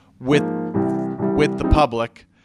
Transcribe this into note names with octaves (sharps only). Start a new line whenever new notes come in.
G#2 F3 A#3
C2 C3 E3 G3
C2 C3 E3 G3
E3 G3 C4 D#4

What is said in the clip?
with with the public,